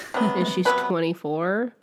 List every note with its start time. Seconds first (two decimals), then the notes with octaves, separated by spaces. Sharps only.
0.14 C3 F#3 B3
0.65 C3 F#3 B3 B4